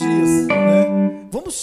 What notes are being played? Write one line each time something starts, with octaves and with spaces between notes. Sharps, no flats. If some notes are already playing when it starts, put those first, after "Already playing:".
Already playing: E3 B3 E4
G3 D4 D5